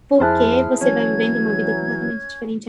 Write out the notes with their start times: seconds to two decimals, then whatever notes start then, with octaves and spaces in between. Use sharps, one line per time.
0.20 F2 E4 G#4 C5 A5 F6 F#6
0.81 E3 F#3 C#4 G#6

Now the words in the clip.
Porque você vai vivendo uma vida completamente diferente.